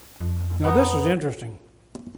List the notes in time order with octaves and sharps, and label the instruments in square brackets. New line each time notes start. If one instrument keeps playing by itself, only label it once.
[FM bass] F2
[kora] B3 D#4